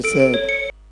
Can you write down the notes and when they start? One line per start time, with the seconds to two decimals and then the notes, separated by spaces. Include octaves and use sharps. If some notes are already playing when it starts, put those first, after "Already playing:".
0.04 A4 D7
0.34 C#5
0.49 C#7